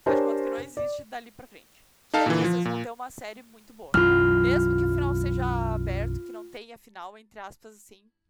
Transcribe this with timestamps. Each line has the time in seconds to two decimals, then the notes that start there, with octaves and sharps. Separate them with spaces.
0.06 D4 G4 A#4 C5 C#5 G#5
0.77 D5
2.14 D#4 A4 F5 A5
2.26 A#2 D3 E3
2.44 F3
2.65 A#2
3.94 B1 F#2 E3 F4 F6